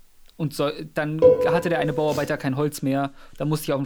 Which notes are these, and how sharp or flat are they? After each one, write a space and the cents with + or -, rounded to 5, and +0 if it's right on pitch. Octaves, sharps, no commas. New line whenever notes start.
B4 +15